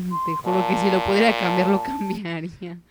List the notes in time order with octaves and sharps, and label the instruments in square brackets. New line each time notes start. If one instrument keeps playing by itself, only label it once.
[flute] C6
[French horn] A#2 [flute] A5
[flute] A5